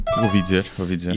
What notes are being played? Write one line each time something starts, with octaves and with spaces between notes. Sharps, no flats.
E5
D6
E5
G#5
C#5